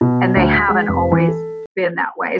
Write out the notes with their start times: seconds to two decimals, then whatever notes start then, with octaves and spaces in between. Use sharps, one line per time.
0.01 B2
0.36 D2
0.54 B6
0.69 G#3
0.89 F1
1.12 E3
1.28 A4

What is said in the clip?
and they haven't always been that way.